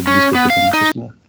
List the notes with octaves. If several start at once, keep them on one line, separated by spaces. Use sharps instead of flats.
C#4
B3
F5
D#4